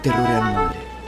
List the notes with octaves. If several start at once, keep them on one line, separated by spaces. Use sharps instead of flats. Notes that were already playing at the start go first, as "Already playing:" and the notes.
E4 F#5
E4
A4
F#4
A4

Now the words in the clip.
terrore animale,